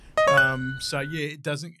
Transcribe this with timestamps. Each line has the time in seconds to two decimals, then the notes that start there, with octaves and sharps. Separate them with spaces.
0.17 D#5
0.27 C#5
0.37 F#6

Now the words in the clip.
Um, so yeah, it doesn't.